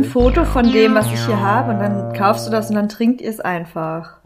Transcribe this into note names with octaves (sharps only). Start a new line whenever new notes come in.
G#1
C4
A#2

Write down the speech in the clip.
ein Foto von dem, was ich hier habe und dann kaufst du das und dann trinkt ihr es einfach.